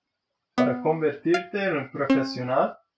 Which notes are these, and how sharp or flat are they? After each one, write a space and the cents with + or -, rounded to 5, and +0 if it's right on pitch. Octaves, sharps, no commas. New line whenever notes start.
B3 +10
F5 -5
C4 +45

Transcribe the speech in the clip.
Para convertirte en un profesional,